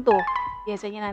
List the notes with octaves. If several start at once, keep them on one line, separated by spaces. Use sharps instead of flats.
G#5
A6
C6
B5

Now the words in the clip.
tuh, biasanya